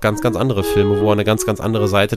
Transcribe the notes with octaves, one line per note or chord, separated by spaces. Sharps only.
D#4
E4
E4 G#4
E4
F#4
F#4